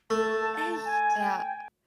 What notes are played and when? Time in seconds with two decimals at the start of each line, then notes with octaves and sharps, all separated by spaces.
0.10 A3 A5
0.85 G#5
1.21 G5